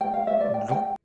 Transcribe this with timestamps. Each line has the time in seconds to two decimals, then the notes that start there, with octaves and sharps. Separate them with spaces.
0.01 G5
0.14 F5
0.27 E5
0.41 D5
0.54 G5
0.71 G5